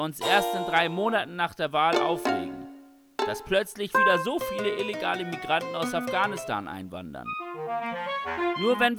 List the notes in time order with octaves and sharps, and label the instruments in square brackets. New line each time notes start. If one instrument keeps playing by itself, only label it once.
[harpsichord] D4 F4 A#4 F5 G5 B5
[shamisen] F4 A4 D5
C#4 F#4 F5
G#4 A4
[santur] C5
[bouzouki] C5
G#3
B4
D#4
F#4
F#4
C5
B3
C5
C#3
E5
[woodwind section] D#6
F4
D#3
A#3
A#3
F3
C#5
E2
F4
C6
G#3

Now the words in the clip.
uns erst in drei Monaten nach der Wahl aufregen, dass plötzlich wieder so viele illegale Migranten aus Afghanistan einwandern. Nur wenn